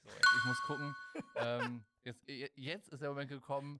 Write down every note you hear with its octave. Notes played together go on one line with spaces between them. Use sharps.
C#6 F#6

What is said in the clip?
So, jetzt ich muss gucken. ähm, jetzt, jetzt ist der Moment gekommen.